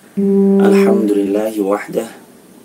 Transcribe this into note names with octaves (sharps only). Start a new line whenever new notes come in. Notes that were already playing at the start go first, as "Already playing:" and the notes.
G3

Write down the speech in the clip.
Alhamdulillahi wahdah